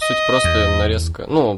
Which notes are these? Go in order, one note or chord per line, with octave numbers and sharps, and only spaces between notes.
D#5
E2